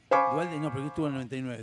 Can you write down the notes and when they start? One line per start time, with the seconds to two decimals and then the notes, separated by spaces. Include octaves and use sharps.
0.11 C5 F5 G#5 B5 C#6 D6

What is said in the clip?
Dualde, no, pero quién estuvo en el 99.